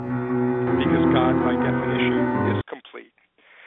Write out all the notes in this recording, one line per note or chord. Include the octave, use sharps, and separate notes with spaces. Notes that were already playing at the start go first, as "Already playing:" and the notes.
Already playing: B1
B2
B2
B2
F2
E3
C3
C3
B3
C2
B2
B2
D4
G#2